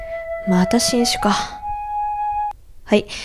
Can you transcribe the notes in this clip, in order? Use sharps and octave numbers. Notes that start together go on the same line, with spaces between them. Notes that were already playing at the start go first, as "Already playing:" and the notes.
Already playing: E5
F#5
G#5
G#5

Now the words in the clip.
また新種か。はい。